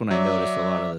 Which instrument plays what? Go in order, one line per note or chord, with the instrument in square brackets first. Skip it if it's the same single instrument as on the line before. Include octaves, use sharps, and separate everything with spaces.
[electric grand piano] F#3 [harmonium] D5 E5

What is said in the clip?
when I notice a lot of the